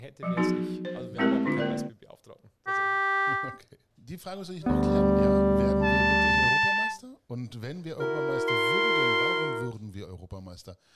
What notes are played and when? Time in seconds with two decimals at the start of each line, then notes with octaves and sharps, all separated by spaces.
0.23 F3 F#3
0.37 F#3 B3 D#4 F#4 G#4
0.85 C5
1.19 G#3 A3 C4 E4 G4 A#4
1.46 D3 D4 F4
1.58 A#3 A#4 D5
2.68 G4
4.66 D2 G3 B3
5.83 A5
7.99 E4 F#4 A#4
8.48 C6